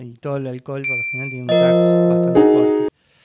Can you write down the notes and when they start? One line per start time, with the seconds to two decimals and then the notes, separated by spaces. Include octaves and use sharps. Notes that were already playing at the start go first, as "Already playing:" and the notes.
0.84 D7
1.49 F3 A#4 D#5
2.35 D#4 F#4 G#4